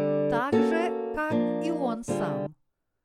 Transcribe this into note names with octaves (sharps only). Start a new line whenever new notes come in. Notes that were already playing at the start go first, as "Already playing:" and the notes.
Already playing: D3 G3 C4
A#3 C#4 F#4 A4
F3 A#3 D4
D3 G3 C4 F4 G#4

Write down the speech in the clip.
так же, как и он сам.